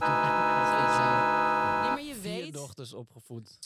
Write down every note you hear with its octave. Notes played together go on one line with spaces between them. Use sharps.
D2 D#4 B4 G#5 E6